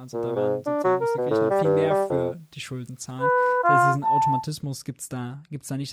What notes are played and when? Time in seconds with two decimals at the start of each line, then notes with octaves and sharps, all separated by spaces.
0.13 A#2
0.35 G#2
0.66 D4
0.84 F#3
1.01 A#4
1.18 B2
1.31 A2
1.50 G3
1.64 G2
1.90 G3
2.10 F2
3.21 B4
3.63 F4
4.03 A5